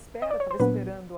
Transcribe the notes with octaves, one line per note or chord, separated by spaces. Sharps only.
D#5
D5
C#5
C5
A#2 F#3 B3 D4 B4